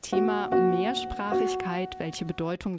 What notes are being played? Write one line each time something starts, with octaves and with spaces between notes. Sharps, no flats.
F#4
F#4
F#4